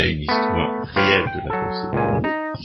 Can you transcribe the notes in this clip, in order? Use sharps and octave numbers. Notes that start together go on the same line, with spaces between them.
A3 B3
F4 G4 B4 C#5 F5 G5
G5
F#3 A4
C#2 A#2 G#5
D#4 A#5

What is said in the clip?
a une histoire réelle de la pensée économique qui